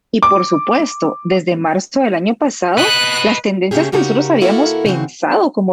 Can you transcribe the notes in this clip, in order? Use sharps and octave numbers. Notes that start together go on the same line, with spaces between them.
D6
B4 D#5 F#6
C#3 A3 A#3 C#4 G4 G#4
C#3 D#4 F#4 G4 A#4
D3 A#3 E4 F#4 A4 A#4
C#3 E3 C4 F#4